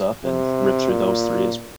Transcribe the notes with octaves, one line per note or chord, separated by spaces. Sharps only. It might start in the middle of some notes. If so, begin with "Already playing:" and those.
C3
A#2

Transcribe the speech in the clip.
up and ripped through those three as